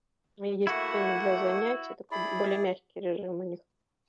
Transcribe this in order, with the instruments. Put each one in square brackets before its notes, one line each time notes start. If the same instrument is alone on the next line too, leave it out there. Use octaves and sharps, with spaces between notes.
[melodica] A3 A#3 [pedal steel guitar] E4 F#4 [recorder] F#5
[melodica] E4 G#4 D5 [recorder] B5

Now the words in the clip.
есть время для занятий, такой более мягкий режим у них.